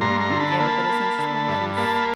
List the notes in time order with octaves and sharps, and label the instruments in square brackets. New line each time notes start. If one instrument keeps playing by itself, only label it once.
[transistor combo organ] G2 A#5 C6
A#5 C6
D3
A5 B5
A#3 A5 B5
A#3
D3
G2
A#3 A5 B5
B5